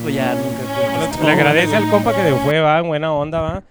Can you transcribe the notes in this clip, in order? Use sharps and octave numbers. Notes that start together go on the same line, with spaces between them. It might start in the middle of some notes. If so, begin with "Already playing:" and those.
Already playing: A#2
C#4
A2 C#4
D#4
A2 D#4
C#4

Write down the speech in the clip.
Pues ya nunca Bueno, contestó. le agradece güey. al compa que fue, va, en buena onda, va.